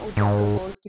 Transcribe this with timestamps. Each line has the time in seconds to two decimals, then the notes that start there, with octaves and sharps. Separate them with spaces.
0.17 G#2